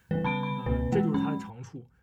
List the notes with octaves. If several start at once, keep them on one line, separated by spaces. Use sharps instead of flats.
E3 G3 G#3 B3 B4
C#3 A5 B5 D7
B5
C#2 B2 A#3 C4 B4
E3 G#3
F#3 C#4 B5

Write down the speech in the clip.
呃，这就是他的长处。